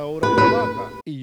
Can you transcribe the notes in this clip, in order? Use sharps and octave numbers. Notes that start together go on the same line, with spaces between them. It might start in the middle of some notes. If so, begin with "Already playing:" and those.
B4
B4